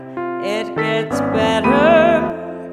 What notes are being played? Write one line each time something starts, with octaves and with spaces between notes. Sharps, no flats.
F4
D#3 A4 B6
G#1 B3 C#4 D5
D#2 A3 B3 G4 B5 D#7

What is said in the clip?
it gets better